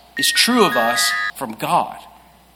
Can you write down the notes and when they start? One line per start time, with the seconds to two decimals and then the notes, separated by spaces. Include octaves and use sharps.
0.17 A#6
0.35 F#6
0.57 D#6
0.72 G#6
0.96 B6
1.11 A6